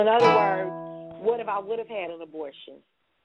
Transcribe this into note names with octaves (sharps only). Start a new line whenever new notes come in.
E3 B3 E4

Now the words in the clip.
in other words, what if I would have had an abortion?